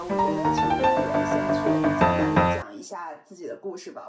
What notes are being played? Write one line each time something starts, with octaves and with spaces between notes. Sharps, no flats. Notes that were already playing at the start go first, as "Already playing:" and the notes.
G3
A#5
D#3
D#2 A#5
D#2 A5
G5
C4 A5
G1
G1
G1
G1
D#3
G1
F2 A5
D#3
F2